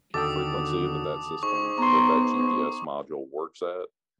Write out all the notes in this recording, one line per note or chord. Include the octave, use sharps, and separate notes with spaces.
D#2 D3 F#4 A4 G5 D6 D#6
D#4 G#4 C5 C#6
B3 A#5 C6